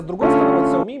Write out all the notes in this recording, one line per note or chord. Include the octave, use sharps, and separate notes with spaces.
D3 A3 C#4 F4